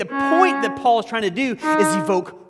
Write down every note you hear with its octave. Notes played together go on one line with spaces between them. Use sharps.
C#4
D#4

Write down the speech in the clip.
The point that Paul is trying to do is evoke